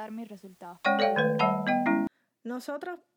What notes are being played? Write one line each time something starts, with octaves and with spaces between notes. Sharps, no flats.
G#3 C#5 D5 F#5 G5 C#6
A4 C#5 D5 F5 G5
D#3 A3 B4
G3 C#5 E5 F#5 A5 B5
B3 D#5 G5
G#3 C#4 E4